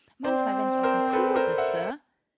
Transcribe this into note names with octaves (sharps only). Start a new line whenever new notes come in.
C4 C5 D5
A#4 C5
A4 B4
A#4 C5
E5 F#5